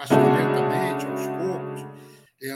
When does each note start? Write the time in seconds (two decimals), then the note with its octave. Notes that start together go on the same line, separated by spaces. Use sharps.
0.10 C#3 G#3 A3 D4 F#4